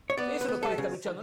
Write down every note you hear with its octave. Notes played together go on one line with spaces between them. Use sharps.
C#5
B3 D5
B4
B3
A4
C#3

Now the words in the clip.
Eso es lo que él está luchando.